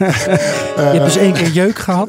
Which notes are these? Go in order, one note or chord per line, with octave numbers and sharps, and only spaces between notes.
D3
G#3 C#4 F#4
D3
G#3 C#4 F#4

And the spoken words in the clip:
Je hebt dus één keer jeuk gehad.